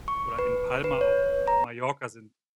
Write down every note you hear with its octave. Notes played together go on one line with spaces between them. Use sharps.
C#6
B4
B4
C#5
A#5